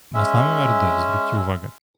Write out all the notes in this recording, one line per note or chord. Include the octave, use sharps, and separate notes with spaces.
G#3 C#4 E5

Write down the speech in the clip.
Na samym RD, zwróćcie uwagę,